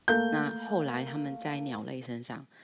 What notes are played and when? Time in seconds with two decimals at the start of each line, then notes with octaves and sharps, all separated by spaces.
0.08 A3 A#3 G6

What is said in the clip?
那后来他们在鸟类身上，